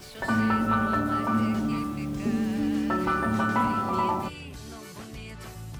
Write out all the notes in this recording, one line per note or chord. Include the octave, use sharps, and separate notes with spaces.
A6
A2 D6 F#6
E6 A6
A2
D6 F#6
D4 E6 A6
A2 D6 F#6
D3
D3
A3
D4
F#3 E6 A6
D6 F#6
A2 E6 A6
D6 F#6
B3 B5 E6
F#3 D6
B5
A5 D6